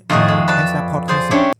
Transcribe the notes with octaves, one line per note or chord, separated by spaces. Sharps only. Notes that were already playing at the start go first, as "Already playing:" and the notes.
F2 D#3 A3 F#4 G#4 D#5
G#3
B4 D5 A5
G#4 C5 D5
C#4 D4 G4 C#5 E5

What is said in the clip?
អឺ អញស្ដាប់ podcast ស្រុក